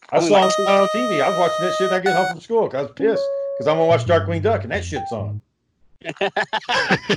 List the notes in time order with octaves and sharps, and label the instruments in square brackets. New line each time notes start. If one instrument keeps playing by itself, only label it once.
[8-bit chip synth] D#5
F#5
[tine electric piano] C#4
C#5
A#2
G2
F2
G5
G#2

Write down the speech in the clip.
I Only saw like two- them on TV. I was watching that shit when I get home from school 'cause I was pissed because I'm gonna watch Darkwing Duck and that shit's on.